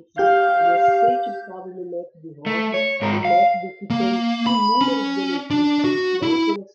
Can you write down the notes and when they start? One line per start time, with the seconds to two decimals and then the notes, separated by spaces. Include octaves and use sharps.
0.18 G4 F5 G6
2.46 A3
2.74 C#5
3.02 G#2 A#4
3.25 F5
3.90 A#3
4.46 B5
4.81 C#4
5.51 D4
5.84 F#4
6.22 E4